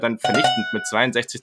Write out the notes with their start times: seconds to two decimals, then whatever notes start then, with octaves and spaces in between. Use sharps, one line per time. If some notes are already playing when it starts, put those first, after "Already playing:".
0.24 F#5
0.34 F5
0.44 F#5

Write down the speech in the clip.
dann vernichtend mit 62